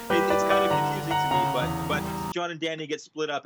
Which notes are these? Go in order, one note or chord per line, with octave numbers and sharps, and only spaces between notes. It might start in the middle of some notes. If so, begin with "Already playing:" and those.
Already playing: A#3
G3 G4 B4
B4 D5
E4
D5 F#5
D3 F#5 A#5
D3
F#5 A#5
C#3 F#5 A#5
E2
G3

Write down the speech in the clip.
It, it's kind of confusing to me, but but Jon and Dany get split up